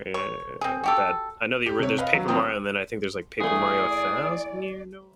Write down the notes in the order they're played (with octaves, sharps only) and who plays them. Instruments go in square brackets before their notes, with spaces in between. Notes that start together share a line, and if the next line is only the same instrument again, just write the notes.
[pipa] C#5
C4 G#4
F#4 G4 A4
[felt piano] G4
C3 C#5
B4 D#5 F5
F#3
F#3 A#3 C4 G5 D#6
[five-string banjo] E3 A3 [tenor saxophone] G#4 [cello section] D5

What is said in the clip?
Uh, bad. I know the, there's Paper Mario, and then I think there's like Paper Mario a thousand year door.